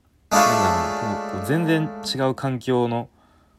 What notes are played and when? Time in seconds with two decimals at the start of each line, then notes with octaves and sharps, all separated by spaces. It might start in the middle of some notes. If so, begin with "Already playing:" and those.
0.32 G#3 A3 D4 E4 F4 C#5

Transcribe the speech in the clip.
なんだろうなこうこう全然違う環境の